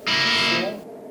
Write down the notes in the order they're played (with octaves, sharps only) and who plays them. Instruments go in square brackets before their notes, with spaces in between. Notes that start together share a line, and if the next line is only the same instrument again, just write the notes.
[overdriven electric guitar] A#3 E4